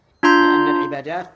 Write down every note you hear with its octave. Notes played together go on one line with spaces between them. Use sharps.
D4 F4 A#5 C6 G6